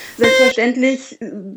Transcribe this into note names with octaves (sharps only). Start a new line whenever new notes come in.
C5